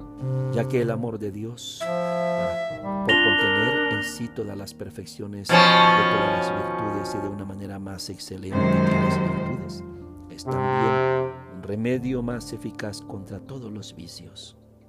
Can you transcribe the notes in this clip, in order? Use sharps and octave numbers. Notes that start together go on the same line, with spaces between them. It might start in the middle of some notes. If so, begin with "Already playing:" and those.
C3
F3 E5
G3
D4 F4 A#6 F7 G7
A#4
B2 F3 C#4
F#2 C3 D#3 G#3 C5
C3